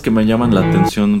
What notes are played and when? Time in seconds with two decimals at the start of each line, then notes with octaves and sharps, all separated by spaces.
0.40 A1 A2
0.62 E3 G#5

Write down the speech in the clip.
que me llaman la atención